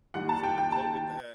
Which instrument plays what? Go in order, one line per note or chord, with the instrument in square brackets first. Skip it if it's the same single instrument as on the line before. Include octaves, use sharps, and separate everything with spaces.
[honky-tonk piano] D#2 D#3 G3 F#5
A5
G5
G5
A5